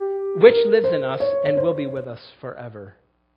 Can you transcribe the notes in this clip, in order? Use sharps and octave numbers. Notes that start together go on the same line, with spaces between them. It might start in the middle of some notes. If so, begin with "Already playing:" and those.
Already playing: G4
A#4
C5
C#5
C#5
C5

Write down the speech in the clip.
which lives in us and will be with us forever.